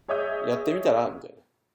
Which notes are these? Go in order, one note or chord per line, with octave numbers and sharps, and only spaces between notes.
G#4 C#5 D#5 E5 D#6 G6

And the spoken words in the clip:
やってみたらみたいな